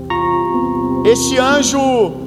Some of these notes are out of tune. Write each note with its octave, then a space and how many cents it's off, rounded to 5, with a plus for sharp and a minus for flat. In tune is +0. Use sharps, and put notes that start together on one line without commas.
F4 +0 A#5 +0 C#6 -15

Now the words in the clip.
Esse anjo,